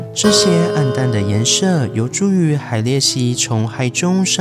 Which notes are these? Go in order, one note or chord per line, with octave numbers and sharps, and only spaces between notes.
G#3 C#4 F#4 C5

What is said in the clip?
这些暗淡的颜色有助于海鬣蜥从海中上。